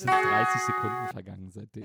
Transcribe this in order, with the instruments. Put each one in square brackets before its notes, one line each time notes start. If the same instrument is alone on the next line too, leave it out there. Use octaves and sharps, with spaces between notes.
[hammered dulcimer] F#4 G#4